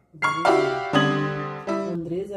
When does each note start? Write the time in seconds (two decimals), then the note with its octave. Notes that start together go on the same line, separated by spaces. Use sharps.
0.22 C#6 F6 C7
0.45 E4 F#4 G4 D5 F5
0.93 D3 G3 C4 D#6 G#6 F#7
1.67 G3 E4